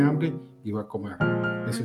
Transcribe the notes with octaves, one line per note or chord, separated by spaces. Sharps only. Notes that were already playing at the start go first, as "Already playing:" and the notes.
Already playing: C3 F#3 A#3
A#2 F3 G#3 F6
F6